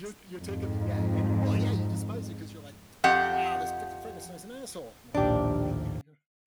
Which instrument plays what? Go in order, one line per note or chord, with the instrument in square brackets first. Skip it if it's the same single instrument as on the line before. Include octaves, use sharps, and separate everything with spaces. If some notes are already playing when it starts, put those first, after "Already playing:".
[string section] F2 G#2
[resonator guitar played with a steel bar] F2 G4 F#5
[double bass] A#1 [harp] D#2 A2 [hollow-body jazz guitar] D4 G4